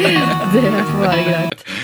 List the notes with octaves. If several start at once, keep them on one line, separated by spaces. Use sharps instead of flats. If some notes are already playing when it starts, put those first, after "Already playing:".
Already playing: E3
D#2 F#4
D#2
D#3
D#2
E3 E4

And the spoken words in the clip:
Det får være greit.